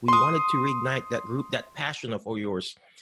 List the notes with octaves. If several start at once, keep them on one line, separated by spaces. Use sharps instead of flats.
C6 D#6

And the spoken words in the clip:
We wanted to reignite that group, that passion of all yours,